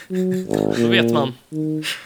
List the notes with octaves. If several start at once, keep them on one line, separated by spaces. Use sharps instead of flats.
F#3
G#1
A#2
D#3